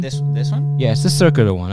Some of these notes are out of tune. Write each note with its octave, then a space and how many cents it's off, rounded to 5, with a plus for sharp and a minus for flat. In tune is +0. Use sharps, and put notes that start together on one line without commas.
D3 -40